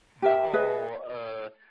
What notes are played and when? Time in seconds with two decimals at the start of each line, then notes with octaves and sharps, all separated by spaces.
0.22 G4 A#4 E5
0.53 G#4 B4 D#5 E5